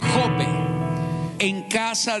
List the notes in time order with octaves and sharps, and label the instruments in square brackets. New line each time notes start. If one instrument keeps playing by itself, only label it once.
[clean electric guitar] E2 B2 D3 D#3 B3